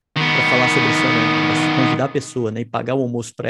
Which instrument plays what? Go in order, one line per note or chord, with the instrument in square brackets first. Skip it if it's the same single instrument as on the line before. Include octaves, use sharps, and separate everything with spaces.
[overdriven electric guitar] D#3 B3